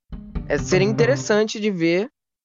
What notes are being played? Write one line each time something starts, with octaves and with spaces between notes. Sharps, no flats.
G#3
D3
C3
D3
C3
D3
C3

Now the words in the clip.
é, seria interessante de ver.